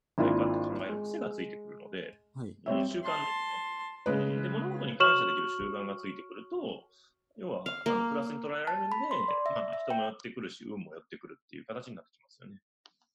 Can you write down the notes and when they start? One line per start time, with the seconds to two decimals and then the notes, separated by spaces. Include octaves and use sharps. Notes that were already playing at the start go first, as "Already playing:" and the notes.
0.18 G#1 A#3 D4 E4 F4
0.88 G#3
2.66 G3 C4 C#5 E5
3.04 A5 C6
4.06 C#3 G#3 B4
5.00 F#4 C#5 C#6 F6 E7 F#7
7.66 F5
7.86 A#3
8.67 A5
8.92 B5
9.11 C6
9.28 D5
9.46 E5
9.73 E5
9.90 G5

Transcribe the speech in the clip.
いかって考える癖がついてくるので、はい。うん、習慣ですね。うん。で、物事に感謝できる習慣がついてくると、要は、あの、プラスに捉えられるんで、まあ、人も寄ってくるし、運も寄ってくるっていう形になってきますよね。